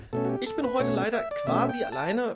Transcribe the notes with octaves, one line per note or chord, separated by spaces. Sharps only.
B2 A3 C#4 A4
F#4
G4
A4
B4
B2 A3 C#4 C#5
E5
D5
B2 A3 C#4 E5
G5
A5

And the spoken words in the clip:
Ich bin heute leider quasi alleine,